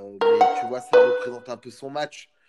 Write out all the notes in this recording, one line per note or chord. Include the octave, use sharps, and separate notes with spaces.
A#4
F#5
B4